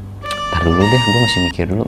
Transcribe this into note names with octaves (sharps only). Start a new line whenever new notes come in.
D5
A#5